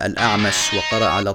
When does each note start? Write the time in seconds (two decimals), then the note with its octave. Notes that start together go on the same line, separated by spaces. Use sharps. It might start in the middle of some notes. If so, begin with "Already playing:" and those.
0.18 D3
0.39 F#2
0.61 D#4
0.90 C#5